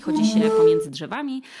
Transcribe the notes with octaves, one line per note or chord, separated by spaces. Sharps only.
D#4
A3
A3
A4